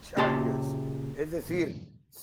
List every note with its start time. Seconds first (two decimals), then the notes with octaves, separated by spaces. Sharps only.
0.17 A#2 C#3 G4 A5 C6